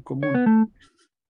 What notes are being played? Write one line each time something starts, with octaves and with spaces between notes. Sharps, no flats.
C#5
B3
A3